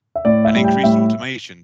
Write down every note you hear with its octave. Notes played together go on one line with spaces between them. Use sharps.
E5
A2 D5
E5
G3
G5
A2 E5